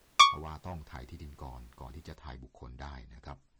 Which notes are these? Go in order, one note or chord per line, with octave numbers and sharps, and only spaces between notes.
C#6 D6